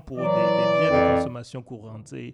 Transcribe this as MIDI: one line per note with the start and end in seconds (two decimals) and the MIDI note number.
0.17 1.28 52
0.17 0.73 54
0.17 1.28 74
0.86 1.22 41